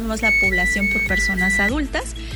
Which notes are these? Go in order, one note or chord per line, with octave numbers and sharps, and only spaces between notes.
C#7
B6
C#7
B6
B6